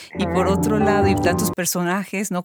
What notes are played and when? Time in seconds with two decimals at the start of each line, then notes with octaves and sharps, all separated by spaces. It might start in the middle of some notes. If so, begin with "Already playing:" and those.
0.15 F1
0.36 F1
0.58 D3
0.80 G2 G4
1.02 G1
1.24 F3